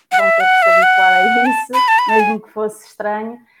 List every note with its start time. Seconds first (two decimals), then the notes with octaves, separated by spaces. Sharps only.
0.12 F#5
0.19 E5
0.40 F#5
0.62 E5
0.83 F#5
1.46 A5
1.74 B5
1.88 A5
1.99 B5
2.09 A5
2.20 G#5